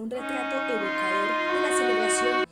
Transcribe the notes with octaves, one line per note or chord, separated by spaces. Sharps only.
C#4 D#4
F4
F#4